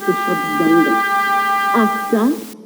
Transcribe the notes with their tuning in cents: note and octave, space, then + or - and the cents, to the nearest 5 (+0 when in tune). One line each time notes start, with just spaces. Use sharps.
G4 +25